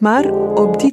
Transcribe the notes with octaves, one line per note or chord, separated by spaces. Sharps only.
F2 D3 G#3 G4
G#4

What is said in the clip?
maar op die